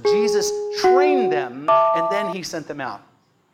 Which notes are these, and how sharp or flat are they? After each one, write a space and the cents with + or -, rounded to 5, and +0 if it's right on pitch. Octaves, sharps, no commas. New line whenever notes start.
G#4 +0 G#5 +0
F#4 +0 F#5 +0
E5 +0 A5 +10 D6 +0